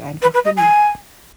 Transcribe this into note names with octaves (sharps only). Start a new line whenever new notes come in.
B4
B4
D#5
G#5